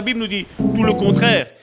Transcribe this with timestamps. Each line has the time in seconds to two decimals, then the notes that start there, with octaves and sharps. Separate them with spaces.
0.59 C2 C3 G#3 A3
0.82 F#2 F3 B3
1.04 C#3 F3 G3 A#3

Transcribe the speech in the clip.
Bible nous dit tout le contraire.